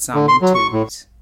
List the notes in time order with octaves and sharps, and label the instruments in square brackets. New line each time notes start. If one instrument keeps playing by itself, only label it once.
[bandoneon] D3
C6
F#3
C#6
A2